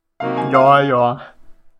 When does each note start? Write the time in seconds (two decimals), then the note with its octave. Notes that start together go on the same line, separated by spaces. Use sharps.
0.20 C3 D#3 F#3 A#3 F5
0.37 G#5
0.54 F5